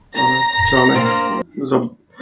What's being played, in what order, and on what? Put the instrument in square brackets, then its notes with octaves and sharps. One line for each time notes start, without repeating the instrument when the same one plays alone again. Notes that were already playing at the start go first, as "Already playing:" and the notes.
[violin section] A#5 A#6
[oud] A#3 C4 D4